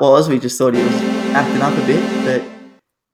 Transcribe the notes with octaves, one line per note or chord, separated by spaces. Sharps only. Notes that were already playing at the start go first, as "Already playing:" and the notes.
G3 A3 C4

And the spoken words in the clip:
was. We just thought he was acting up a bit, but